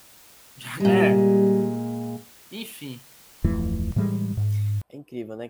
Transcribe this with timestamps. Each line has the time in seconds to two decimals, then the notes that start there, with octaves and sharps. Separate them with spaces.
0.80 A#2 G3 G#3
3.44 D1 F2 E3 A3
3.96 A2 E3 G3 G#3
4.37 G#2